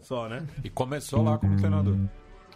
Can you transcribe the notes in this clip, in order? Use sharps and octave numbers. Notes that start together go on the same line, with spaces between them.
A2
G2